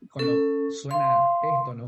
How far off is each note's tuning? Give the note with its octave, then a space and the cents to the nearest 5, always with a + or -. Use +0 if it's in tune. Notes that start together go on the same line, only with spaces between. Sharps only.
C#4 +0 A4 +20
F5 -20 C6 +0